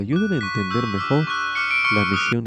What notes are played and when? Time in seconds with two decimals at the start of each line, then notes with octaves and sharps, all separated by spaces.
0.13 D6 F#6
0.41 C#6 F#6 B6
0.70 C#6 E6 G6
0.98 D6 F6
1.27 C#6 F#6
1.55 D6 F6 C#7
1.71 D7
1.85 C#6 F6 C#7
2.13 D#6 F#6